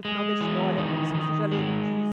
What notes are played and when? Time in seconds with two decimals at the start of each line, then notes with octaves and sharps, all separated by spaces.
0.05 G#3
0.41 E3
0.78 D#3
1.15 D#3
1.52 G#3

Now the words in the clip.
o final da história, e se você já leu o livro de Juízes,